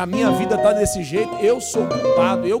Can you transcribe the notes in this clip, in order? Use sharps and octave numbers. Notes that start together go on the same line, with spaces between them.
C4
F#3
D#5
F4
F5
E2
D5
C5
A#2